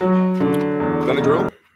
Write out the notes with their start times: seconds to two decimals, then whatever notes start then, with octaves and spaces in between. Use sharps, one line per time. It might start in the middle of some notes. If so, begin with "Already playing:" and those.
0.01 F#3
0.40 D3
0.80 E2
1.20 E1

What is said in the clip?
Benadryl,